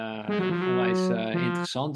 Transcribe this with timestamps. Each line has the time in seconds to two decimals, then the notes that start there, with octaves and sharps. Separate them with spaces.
0.28 G#3
0.39 F#3
0.49 F3
0.61 F#3
1.34 F3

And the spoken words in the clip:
onwijs interessant.